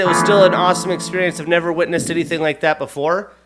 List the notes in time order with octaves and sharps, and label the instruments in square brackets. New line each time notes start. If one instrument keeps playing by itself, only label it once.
[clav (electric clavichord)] E3 F3 A3 B3 C#4 F4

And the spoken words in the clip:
It was still an awesome experience. I've never witnessed anything like that before